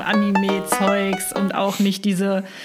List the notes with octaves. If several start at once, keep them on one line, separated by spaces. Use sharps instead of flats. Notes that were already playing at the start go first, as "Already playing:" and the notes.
C#5
A5
D#3
B3
E5
F#5
C#4